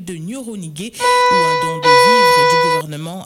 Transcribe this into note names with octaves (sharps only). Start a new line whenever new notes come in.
B4
B4